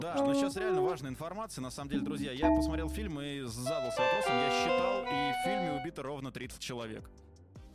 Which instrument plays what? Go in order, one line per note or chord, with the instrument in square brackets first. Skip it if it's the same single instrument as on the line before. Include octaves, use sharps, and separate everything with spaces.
[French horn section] C#4
F#4
[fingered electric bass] G#3 C#4 D4
[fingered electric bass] C#2 [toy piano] D#4 E5 A5
[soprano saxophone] E5
[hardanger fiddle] C5 A5 [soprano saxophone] D5
[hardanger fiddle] B3 F5 [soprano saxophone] G4
[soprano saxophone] C5
[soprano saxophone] B4 [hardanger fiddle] F#5
[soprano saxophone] C4